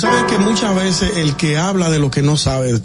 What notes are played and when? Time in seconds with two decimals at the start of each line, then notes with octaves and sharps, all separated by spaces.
0.05 G1 F#3 G4 B4 B5 G#6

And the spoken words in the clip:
sabes que muchas veces el que habla de lo que no sabe